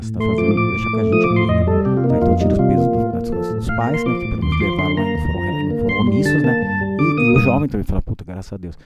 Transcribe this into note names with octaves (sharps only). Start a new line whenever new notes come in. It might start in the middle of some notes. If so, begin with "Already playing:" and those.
A2
A3 C6
F3 D6
A2 D6
A2
A3
F3 D#6
D6
A2
C6
F2 D#5
G3 A4
C3 G4
F4
A#3
D#4
F2 F4
G3 D#4
C3 F4
A#3
A2
A#3
F3 A4
A2
A2 F5
A#5
A#3
C6
F3 D6
A2
D#2 C6
D6
F3 C6
D3 C6
A#3 A#5
D#2
F3
D3
A#3
G2 C6
G3
D3 A5
A#3 A5
G2
G3
D3 D6
A#3 D#6
G2 D#6